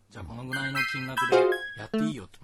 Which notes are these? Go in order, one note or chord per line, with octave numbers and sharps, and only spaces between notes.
F#6 G6 C7
E6 G6 B6 C7 D#7
B5 E6 G6 G#6
F4 F#4 G#4 C5 D#5 F5
G#6
A3